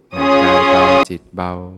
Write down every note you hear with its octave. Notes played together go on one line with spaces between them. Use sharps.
C#4 F4 G#4 D#6